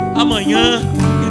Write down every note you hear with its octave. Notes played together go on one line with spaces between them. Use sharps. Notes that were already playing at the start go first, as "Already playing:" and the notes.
Already playing: F#4 G4 F#5
D4
D4
E4 G4 G5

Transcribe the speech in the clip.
amanhã e